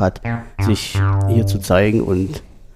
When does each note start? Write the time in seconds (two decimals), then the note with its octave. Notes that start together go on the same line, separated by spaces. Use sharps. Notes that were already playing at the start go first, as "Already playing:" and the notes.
0.25 A#2
0.59 G2
0.94 G2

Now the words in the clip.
hat, sich hier zu zeigen und